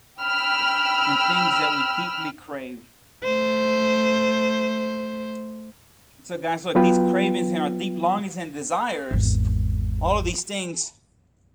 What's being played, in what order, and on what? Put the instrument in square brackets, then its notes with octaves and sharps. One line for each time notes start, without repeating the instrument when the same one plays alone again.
[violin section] G5 B5 E6 F6
[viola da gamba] A3 C5
[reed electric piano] F#3 B3 F4 B4 G5
[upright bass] G#1 E2